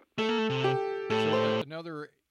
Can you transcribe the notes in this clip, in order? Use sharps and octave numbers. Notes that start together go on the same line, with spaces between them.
A3 A4
A#3
A3
C3
G4
A2 A4
C5